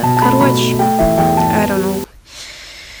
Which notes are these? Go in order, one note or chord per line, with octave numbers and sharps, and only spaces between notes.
B2 A5
A5
A3 B5
B2 B5
A3
A3 G5
E3 E5
E2 G5
E2 A5
B3
G3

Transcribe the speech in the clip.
Короче, I don't